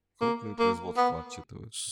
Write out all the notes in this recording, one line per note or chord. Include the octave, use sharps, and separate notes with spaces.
A#3
A#3
B3